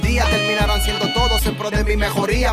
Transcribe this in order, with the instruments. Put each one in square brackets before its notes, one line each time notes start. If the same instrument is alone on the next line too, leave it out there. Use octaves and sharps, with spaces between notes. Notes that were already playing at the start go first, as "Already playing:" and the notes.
[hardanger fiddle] D#5
F#5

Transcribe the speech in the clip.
día terminarán siendo todos en pro de mi mejoría.